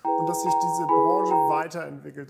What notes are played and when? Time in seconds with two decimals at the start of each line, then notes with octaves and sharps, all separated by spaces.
0.05 E4 G#4 B4 G5 A#5
0.46 G5 A#5
0.89 E4 G#4 B4 G#5 B5
1.31 G5 A#5